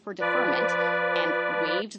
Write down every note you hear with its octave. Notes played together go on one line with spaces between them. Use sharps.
F3 B4 D5